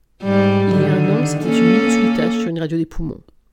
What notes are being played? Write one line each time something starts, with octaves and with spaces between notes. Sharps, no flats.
G#2 G3
D3 D#3
A#3 C#4 A4